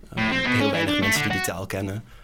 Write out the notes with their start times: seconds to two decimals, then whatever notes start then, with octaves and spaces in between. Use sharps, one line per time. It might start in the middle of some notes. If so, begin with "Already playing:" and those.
0.18 A2
0.32 C4
0.45 B2
0.61 C#4
0.74 E3
0.88 D4
1.03 A3
1.15 D3
1.31 F#4